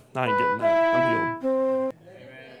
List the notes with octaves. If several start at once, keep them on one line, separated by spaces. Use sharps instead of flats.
B4
E4 E5
C4